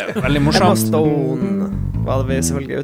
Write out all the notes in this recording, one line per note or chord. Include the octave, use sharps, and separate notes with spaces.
F1
D2
A2
D#3
G3
F#1
A1
A1
E2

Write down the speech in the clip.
veldig Emma morsomt. Stone var det vi selvfølgelig